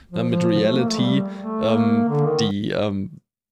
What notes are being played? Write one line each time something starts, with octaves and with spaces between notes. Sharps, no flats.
F3
F3
A3
A#3
A3
G3
A3
A#3
D3
D#3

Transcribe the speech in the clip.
ne, mit Reality, ähm, die ähm,